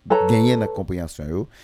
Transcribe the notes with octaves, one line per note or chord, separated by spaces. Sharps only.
A4 B4 C#5 A#5